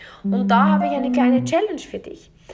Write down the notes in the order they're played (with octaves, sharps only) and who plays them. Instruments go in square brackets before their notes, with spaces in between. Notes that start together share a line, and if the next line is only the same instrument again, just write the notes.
[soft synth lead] G3
F5
B3
B2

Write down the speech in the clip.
Und da habe ich eine kleine Challenge für dich.